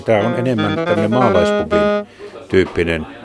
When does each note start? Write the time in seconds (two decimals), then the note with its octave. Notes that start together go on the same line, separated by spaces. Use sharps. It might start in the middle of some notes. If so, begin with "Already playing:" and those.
0.19 F3
0.58 D#3
0.68 D#3
0.76 E3
0.86 F3
0.96 E3
1.11 G#3
1.21 G3
1.34 G#3
1.71 G#3